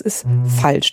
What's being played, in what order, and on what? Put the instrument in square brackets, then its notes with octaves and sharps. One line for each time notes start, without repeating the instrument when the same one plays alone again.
[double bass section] B2